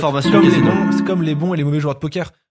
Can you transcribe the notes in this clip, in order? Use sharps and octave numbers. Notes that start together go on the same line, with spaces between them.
F3 G#3 C#4 E4
F4
F3 G#3 C#4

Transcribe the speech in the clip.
formation comme les casino. bons, c'est comme les bons et les mauvais joueurs de poker.